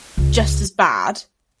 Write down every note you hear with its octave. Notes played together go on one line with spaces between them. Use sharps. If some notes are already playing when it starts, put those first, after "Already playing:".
C#2